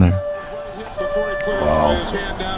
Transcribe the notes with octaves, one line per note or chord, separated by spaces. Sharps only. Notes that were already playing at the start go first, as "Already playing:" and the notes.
D5
D5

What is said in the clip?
there. Wow.